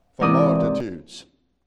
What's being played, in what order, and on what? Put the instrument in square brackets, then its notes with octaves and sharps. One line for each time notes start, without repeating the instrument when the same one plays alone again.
[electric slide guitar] G#2 C3 [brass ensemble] E3 [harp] A#4 D5 D#6